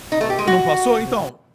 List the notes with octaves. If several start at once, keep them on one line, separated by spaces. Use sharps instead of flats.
D#4
A3
G4
G#3
F#4